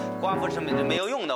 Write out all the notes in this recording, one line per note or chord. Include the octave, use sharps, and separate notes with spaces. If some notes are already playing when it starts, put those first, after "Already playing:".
Already playing: A2 F#3 B3 D4
E2 C#3 E3 G3
C2 B2 G#3 C#4